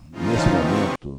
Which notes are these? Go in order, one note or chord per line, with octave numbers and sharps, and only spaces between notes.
C#3 E3 F3 D#4 F4
E2 C3 B3 C4 C#6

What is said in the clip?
nesse momento